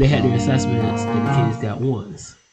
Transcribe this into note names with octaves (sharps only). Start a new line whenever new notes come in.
G2 A#3
G2
G#2
A#2
C#3 F3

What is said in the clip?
they had their assessments, and the kids got ones